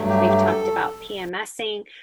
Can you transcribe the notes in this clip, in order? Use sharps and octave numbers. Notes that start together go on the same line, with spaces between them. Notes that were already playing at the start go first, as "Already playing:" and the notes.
Already playing: G2 F#3 A3
G4
G4
A4